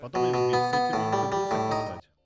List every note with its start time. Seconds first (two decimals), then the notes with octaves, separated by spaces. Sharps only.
0.15 B2
0.34 B2
0.53 B3
0.73 B3
0.93 A2
1.13 G3
1.32 G3
1.51 A2
1.72 D#4